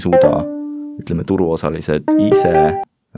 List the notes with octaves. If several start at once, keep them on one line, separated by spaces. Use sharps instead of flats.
C4
D4
D#4
G4
G4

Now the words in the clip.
suuda ütleme, turuosalised ise äh,